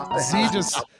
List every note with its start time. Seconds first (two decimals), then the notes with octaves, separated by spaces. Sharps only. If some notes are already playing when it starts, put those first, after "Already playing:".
Already playing: F#3 B5
0.11 F#3 A#5
0.32 A3 A5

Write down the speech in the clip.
Tze just